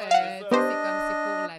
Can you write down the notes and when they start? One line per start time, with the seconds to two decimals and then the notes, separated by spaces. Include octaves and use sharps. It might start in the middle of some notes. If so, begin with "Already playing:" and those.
0.11 F5 F#5
0.51 B3 D4 G4 C5 D#5